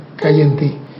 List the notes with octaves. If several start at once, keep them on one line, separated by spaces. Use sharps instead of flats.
G#4 A4